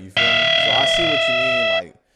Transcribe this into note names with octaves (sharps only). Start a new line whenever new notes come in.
E5 F5